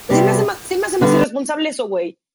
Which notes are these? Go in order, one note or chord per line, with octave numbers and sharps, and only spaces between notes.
C3 G3 B3 C4 G4
D3 G3 B3